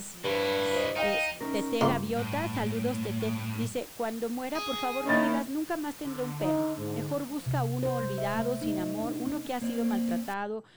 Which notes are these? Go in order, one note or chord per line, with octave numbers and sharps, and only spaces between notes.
G2 D3 E4
C5 D#5
D#4 D#5 F5 G5
C#4 D#4 A#4
C#2 G2 A#3 C6
A2
G#4
D#3 A#3 D#4 E4 C#5 A6
D3
D#4
G#2
C3
C5
G#3
E5
A3
D#4
D4
C4
A#3 C4 D5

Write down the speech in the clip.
Así es. Eh, así es. Tete Gaviota, saludos Tete. Dice, cuando muera, por favor no digas, nunca más tendré un perro. Mejor busca uno olvidado, sin amor, uno que ha sido maltratado,